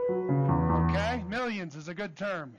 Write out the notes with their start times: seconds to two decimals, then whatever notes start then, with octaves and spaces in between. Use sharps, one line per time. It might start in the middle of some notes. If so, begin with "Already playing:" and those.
Already playing: B4
0.09 F#3
0.29 C#3
0.49 E2
0.69 E2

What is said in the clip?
Okay? Millions is a good term.